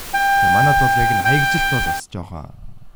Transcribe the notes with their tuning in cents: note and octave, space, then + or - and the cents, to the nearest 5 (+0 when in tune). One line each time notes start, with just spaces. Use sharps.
G5 +20
G5 +10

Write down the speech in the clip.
Тэгээ манад бол яг н хаягжилт бол бас жоохон